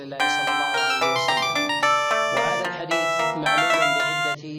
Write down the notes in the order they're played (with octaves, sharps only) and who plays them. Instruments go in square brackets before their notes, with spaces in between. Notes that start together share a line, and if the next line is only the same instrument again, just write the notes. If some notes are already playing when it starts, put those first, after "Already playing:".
[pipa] D3 [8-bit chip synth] G5
[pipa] D3
[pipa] A#4 [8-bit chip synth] F6
[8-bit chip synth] E6
[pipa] E3 [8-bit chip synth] D6
[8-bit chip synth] C6
[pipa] G4 [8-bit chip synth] A#5
[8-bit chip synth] C6
D6
[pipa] D4 [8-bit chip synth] D6
[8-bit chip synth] A#5
[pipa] A4 [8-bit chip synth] D5
[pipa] A3
A#3
F3
[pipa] E3 [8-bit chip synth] E5
[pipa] A#3
[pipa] A3 [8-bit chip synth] G5
[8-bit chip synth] F5
[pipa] E4 [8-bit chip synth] E5
[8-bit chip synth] F5
[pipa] F4